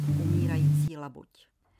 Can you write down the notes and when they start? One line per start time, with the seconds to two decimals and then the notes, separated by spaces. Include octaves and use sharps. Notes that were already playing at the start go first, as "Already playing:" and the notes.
Already playing: D3
0.08 G2 D4
0.25 D4
0.30 D3
0.41 C4
0.53 D3